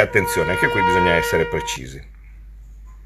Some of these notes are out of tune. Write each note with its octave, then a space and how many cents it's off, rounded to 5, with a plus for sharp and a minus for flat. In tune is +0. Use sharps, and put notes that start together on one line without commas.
A#4 +25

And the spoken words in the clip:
attenzione, anche qui bisogna essere precisi.